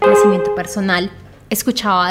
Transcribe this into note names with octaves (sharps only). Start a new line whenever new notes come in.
G#4 C5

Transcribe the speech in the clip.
crecimiento personal, escuchaba